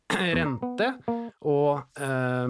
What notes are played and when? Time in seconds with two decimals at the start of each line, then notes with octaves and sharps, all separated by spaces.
0.33 E2
0.46 A#5
0.62 B3
1.08 A#3